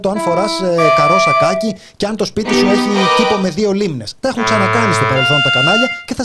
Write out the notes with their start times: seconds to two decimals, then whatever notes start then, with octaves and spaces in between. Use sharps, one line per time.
0.16 E4
0.78 E5 D6
2.44 B3 D#4 G4
2.94 A#4 B4 D#5 G5 D6
4.36 A2
5.15 F5